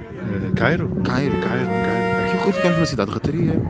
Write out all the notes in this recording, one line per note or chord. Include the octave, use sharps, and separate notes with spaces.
F#3
A4
A#4 F5
C#5 D#5